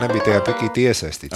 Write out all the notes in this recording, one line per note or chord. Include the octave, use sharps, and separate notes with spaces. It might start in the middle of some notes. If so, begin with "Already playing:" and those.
Already playing: D4
E3 C5
C#5
G3 C5
A#3 B4